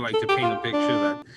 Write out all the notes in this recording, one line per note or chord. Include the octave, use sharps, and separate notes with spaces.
A4
G4
F4
D4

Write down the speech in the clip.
like to paint a picture that